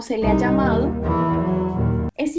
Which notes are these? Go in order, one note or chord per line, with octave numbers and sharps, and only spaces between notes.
C2 D#4
D#2
E2 E3
F#3
D#2 A#2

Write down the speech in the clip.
se le ha llamado, es